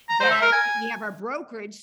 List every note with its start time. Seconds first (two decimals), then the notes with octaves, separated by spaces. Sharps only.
0.09 A#5
0.20 C5
0.31 E5
0.42 A#4
0.53 G#5